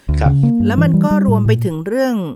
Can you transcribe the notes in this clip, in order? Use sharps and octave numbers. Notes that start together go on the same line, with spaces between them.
D2
C#3
A#3
G2
E3
G3
G3
A2
A#2